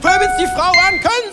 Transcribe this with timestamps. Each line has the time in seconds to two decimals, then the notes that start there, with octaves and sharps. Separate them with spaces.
0.07 F#5
0.74 C7